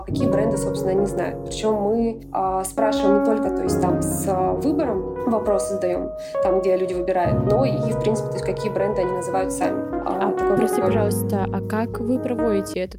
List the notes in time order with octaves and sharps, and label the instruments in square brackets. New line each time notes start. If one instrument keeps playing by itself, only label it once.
[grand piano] F#1 F#2 D#3 F#3
[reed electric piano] C#5
B4
A#4
G#4
F4
C#4
C#4
F#4
[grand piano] F2 D#3 F#3 C#4 G#4 [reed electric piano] F4
[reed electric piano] D#4
F4
F#4
A#4
B4
B4
D#5
C#5
[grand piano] C#2 B2 A#3 [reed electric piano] D#5
[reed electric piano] D#5
A#4
B4
G#4
A#4
B4
B4
B4
C#4
D#4
F4
F#4
F#4
G#4
G#4
[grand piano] G#2 F#3 B3 [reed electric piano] A#4
[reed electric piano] G#4
D#4
D#4